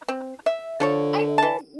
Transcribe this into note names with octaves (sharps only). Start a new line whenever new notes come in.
C4
E5
D3 F3 A4 C#5
E3 A5